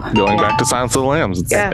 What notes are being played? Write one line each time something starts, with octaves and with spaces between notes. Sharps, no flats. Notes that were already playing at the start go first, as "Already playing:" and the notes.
A#5
G#5
D6
A5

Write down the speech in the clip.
That- going Yeah. back to Silence of the Lambs, it's Yeah.